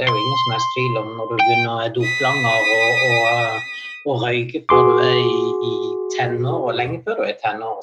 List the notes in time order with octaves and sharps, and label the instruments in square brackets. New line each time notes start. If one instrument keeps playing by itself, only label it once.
[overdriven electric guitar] C6
G5
[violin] D#6 B6
[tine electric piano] F#4 G#4 C6 D6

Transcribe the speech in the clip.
Det er jo ingen som helst tvil om når du begynner å doplanger og, og, og røyke før du er i, i tenner, og lenge før du er i tenner.